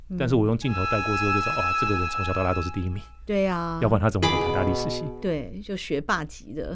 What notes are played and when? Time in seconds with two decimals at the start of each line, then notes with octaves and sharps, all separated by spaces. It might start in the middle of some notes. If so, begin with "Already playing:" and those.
0.68 G#5 E6
4.22 B2 G#4 B5 D6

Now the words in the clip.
但是我用镜头带过之后，就知道哇，这个人从小到大都是第一名。对呀，要不然他怎么读台大历史系？对，就学霸级的。